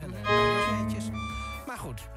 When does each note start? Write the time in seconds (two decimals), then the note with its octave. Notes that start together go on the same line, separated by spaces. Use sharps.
0.25 A#2 G#4 D#5 C6 G#6
0.67 G#2 A3
1.15 D6